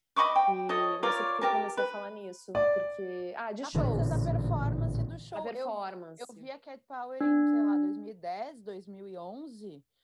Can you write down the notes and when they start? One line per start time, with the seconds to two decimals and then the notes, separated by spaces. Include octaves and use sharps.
0.16 D#5 B5 C#6 D6
0.36 G5
0.69 A4 C#5 D#5 D#6
1.03 F4 A#4 C#5 D5
1.41 G4 A#4 A5
1.77 B4
2.55 D5
3.75 A1 A#2 D3 E3
7.21 D4